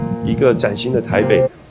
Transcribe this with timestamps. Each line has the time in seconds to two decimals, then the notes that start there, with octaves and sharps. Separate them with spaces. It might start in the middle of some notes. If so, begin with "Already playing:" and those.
Already playing: A#2
1.12 A#2
1.21 C3